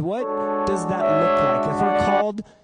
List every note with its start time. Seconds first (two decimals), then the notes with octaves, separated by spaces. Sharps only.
0.20 G#3 D4 F#4 A4 C#5
1.00 C#5 E5
1.80 D5 F#5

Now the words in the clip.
What does that look like? If we're called